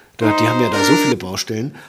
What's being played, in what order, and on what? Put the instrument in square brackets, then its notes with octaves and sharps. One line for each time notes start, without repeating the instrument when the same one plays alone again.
[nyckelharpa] D#4 [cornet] C5
[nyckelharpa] D4 [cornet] A#4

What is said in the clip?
Da, die haben ja da so viele Baustellen.